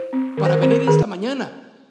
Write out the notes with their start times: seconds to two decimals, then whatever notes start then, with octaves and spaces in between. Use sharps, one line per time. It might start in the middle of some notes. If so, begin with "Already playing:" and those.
Already playing: C5
0.13 C4
0.37 D#3 A#4
0.46 C5
0.54 A#4
0.62 C4 C5
0.71 A#4
0.87 D#3 G#4